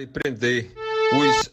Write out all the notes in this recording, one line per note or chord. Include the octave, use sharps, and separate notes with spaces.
A4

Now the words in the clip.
e prender os